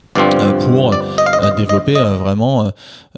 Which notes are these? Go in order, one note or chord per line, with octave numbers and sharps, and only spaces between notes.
G1 G2 F3 C4 D5
D5
D#5
F5
D#5
D#5
D#5
D#5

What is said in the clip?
Euh, pour euh, développer euh, vraiment